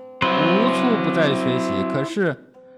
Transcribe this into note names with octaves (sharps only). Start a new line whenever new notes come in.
F#3 C4 E4 B4 C5